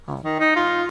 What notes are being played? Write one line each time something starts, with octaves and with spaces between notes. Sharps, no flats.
D#3
D#4
F4